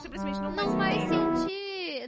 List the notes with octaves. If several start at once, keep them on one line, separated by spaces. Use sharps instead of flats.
G3
D#3 F#3 A3 B3
E4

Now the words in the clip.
simplesmente não, não mais vai entendam. sentir,